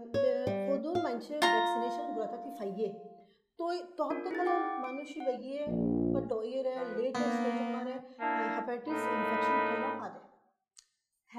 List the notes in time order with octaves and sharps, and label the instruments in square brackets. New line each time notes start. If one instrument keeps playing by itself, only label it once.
[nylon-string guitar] C#5
G3
F5
[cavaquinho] F4 A#5
[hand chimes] D4 F4 A#4
E4 G#4 A6
F#5 G5 D6
D7
F#5
[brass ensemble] A#1
[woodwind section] F3 B4
[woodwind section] A#3 [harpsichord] B3
[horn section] A#3 D4 E4 A5
A2 A#3 D#4 B5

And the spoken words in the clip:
হদুন মানুষের ভ্যাকসিনেশন গুড়াতাতি ফাইয়ে। तो तोहदकल तो मानुषी बगिए बडोयर है लेटर स्टेज हमारे हेपेटाइटिस इन्फेक्शन खल्ला फाद। दे